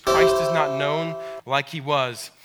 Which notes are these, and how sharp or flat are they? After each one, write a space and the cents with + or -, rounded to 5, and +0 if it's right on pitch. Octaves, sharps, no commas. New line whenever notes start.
E4 +5 G4 -25 C5 +0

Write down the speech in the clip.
Christ is not known like he was.